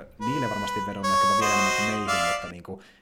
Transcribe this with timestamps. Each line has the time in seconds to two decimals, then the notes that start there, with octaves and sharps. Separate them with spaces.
0.22 B4
1.04 C#5
1.41 F#4 C5 D#5
2.08 D5 E5 F5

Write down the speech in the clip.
niille varmasti vedonnut ehkä vielä enemmän kuin meihin, mutta niin kuin,